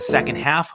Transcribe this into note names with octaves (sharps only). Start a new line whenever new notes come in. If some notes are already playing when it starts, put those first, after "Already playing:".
Already playing: B4
D2 D3 F3 A3